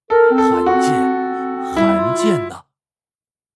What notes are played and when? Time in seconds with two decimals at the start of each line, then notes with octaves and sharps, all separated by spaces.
0.10 A4 A#4
0.31 C4
0.38 A4
0.52 F4
0.66 F#4
0.73 C4
0.94 C4
1.14 C4
1.35 C4
1.56 C4
1.76 G3 E4
1.97 F4
2.18 F4